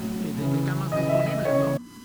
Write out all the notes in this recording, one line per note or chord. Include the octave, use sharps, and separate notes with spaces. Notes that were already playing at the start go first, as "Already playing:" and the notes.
Already playing: A2 F#3
C#3 E3
C#3 E3 D#5
E5
D#5
C#3 E3 C#5